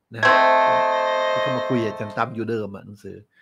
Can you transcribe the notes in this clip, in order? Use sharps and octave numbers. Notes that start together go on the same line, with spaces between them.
A3 C4 C5 D#5 G#6